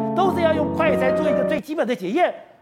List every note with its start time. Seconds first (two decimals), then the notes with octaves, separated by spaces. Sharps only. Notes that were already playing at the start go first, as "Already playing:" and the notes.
Already playing: C#3 A3
0.24 F#2
0.55 E3
0.86 F#3 D#5
1.05 D#5
1.16 F#3
1.27 D5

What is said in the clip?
都是要用快筛做一个最基本的检验。